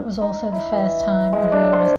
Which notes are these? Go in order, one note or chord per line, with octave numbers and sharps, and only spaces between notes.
D#4
E4
E3
G#3
D4
C5